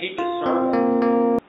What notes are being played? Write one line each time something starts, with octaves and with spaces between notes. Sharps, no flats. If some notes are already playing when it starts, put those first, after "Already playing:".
F4
C4
A#3
A#3